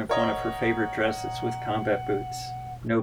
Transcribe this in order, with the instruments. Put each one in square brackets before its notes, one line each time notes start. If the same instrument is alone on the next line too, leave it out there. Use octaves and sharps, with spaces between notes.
[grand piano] A#4 C#5 D#5 [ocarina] F#5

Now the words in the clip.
of one of her favorite dresses with combat boots, no